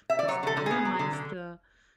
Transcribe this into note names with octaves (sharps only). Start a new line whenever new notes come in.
E5
D5
F#3 C#5
D3 A4
D3
B3 G#4
F#3
D3
D3